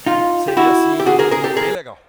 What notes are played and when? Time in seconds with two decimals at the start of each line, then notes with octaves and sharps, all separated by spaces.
0.06 D#4 F4
0.48 G4
0.57 E4 F#4
1.00 G4
1.06 F#4 G#4
1.19 G#4 A#4
1.31 G#4 A#4
1.44 G4 A4
1.57 G#4 A#4